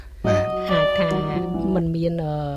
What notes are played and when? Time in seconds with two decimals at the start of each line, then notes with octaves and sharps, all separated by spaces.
0.24 F#3 D#5
0.68 D5
1.11 F#3
1.29 F#3
1.33 F3
1.54 E3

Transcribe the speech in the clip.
បាទអាចថាมันមាន